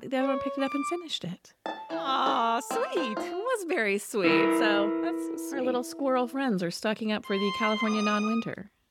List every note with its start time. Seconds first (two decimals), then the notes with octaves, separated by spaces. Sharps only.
0.19 C#5
0.59 D6
1.66 A5
1.90 E3
2.07 F4
2.26 A4
2.71 C4
2.97 C5
3.17 F4
4.24 E4 A#4 B4
7.27 C6
7.87 D#6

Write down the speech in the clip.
The other one picked it up and finished it. Aw, sweet. It was very sweet. So that's so sweet. Our little squirrel friends are stocking up for the California non-winter.